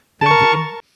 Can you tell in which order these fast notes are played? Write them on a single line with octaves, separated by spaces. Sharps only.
A5 C#6 A#4